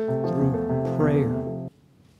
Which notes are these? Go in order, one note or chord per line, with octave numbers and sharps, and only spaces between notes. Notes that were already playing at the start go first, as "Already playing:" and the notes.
Already playing: A3
C3
F3
E2
A3
C3
F3
E2
A3
C3
F3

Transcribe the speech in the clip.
through prayer.